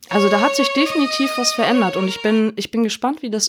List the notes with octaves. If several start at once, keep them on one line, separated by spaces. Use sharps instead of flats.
C#5
D#5
C#5
A#4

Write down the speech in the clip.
Also da hat sich definitiv was verändert und ich bin, ich bin gespannt, wie das